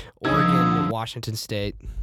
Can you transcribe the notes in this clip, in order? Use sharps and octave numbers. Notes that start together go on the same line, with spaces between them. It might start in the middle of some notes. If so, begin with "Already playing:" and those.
C2 D3 D#3 F3 D#4 D#6 E6 G#6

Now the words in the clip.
Oregon, Washington State.